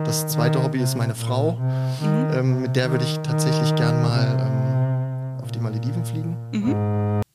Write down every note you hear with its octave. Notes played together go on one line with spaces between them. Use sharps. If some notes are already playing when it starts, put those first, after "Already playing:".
Already playing: D#3
D#3
C3
A#2
C3
D#3
C3
D#3
D#3
C3
A#2
G#2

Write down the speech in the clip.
Das zweite Hobby ist meine Frau. Mhm. Ähm, mit der würde ich tatsächlich gern mal ähm, auf die Malediven fliegen. Mhm.